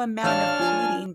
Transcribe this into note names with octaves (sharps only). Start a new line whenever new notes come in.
A1 D4 C#5 F5 A5 F6
F3 F4 G#5